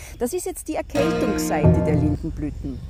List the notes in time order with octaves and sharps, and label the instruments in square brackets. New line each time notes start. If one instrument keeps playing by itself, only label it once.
[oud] F3 A#3 D#4
[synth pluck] F2 B2 E3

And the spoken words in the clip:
Das ist jetzt die Erkältungsseite der Lindenblüten.